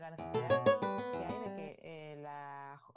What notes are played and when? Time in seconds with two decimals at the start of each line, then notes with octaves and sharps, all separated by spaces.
0.18 E2
0.34 B2 A4
0.50 B2 C#5
0.66 B3 C#5
0.82 G3 B4
0.98 B3
1.13 E2
1.29 B3
1.46 G3